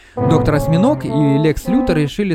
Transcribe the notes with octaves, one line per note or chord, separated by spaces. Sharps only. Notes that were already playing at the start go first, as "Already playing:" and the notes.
F2 A2 C3 B3
C3 C#4
A3
B3 C4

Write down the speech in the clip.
Доктор Осьминог и Лекс Лютер решили